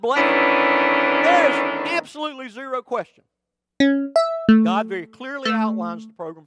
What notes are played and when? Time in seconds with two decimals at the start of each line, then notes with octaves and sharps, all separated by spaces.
0.16 D#3 E3 A3 B3 C#4 D4
3.80 C#4
4.16 E5
4.49 A3
5.45 A3